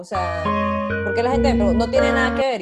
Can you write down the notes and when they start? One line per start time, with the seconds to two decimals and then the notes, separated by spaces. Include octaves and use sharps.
0.15 F2 D#5 D6
0.45 G#3 C#5 C6 C#6
0.90 F#2 A#4 F#6 G6
1.33 C2 A#3 B4
1.96 D2 A#3 C#4 D5 G#6